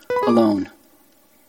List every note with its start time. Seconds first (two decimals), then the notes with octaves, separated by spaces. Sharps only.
0.10 B4
0.16 B5
0.23 G#4
0.29 D6